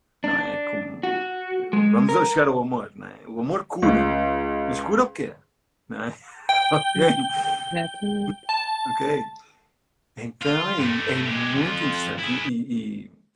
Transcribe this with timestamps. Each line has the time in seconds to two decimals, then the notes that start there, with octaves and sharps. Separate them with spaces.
0.24 D4
1.03 F#4
1.73 G#3
2.09 A#4
3.82 C#2
6.49 G5
8.49 A5
10.43 F4
10.79 G2 A3
11.26 G#3 G4
11.55 F2 F4
12.19 E4 G#4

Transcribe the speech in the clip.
não é? é como vamos chegar ao amor, não é? O amor cura, mas cura o quê? Não é? ok. Exatamente. Ok. Então é, é muito interessante e, e,